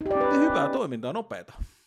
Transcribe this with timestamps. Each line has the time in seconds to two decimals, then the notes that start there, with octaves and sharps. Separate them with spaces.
0.01 D#4
0.06 G4
0.11 D5
0.16 C#4
0.21 B4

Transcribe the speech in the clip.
hyvää toimintaa, nopeeta.